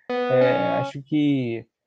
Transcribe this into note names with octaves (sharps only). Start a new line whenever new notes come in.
B3
C#4